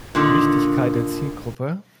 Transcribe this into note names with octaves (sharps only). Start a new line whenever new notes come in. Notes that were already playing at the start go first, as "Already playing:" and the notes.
A#2 D3 D#3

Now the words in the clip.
Wichtigkeit der Zielgruppe